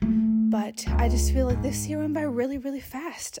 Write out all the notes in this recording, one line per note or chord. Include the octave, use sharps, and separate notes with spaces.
A3
C#2
G#2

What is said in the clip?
but I just feel like this year went by really, really fast.